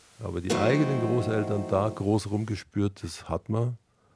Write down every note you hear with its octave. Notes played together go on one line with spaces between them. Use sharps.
E3 F#3 A3 C4 D#4 E4